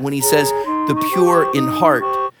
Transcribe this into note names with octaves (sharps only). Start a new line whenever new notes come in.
G#4 C#5 A#5
D#4 C6
C#6
G4 C5
C#6
D#4 D#6
G4 C5 C#6